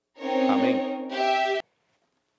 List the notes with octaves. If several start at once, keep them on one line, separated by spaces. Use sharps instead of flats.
C4 C#4 D#4 A#4 C#5
G4 E5